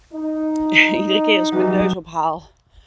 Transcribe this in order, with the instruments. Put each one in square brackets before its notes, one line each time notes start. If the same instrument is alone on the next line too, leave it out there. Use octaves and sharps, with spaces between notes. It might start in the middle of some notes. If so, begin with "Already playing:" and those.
[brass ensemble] D#4
[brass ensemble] E3 G3 D#4 [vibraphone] F#3 F#4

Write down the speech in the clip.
iedere keer als ik mijn neus ophaal,